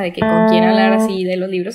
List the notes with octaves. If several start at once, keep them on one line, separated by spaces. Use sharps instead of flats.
A3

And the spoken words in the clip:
de que con quién hablar así de los libros.